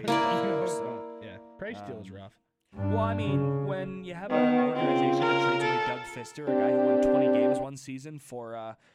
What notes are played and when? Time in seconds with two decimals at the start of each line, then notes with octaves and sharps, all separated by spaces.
0.08 A#3 E4 D5
2.74 G2 D4
3.21 C#3
4.30 D#3 B3
4.75 C#3 C4 F4
5.20 A#4
5.62 A4
6.47 C4 D4 G4